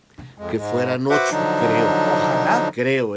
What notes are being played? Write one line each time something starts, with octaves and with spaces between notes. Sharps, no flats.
F2 G#3
G#2 G#3
F#4 B4 C5 E5 F#5 D6
D3 F3 F#3 D4 D#4